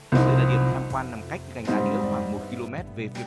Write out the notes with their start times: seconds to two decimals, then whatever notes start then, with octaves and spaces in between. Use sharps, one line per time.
0.12 C2 C3 F3 C4 D#4
1.67 G#2 G3 C4 D#4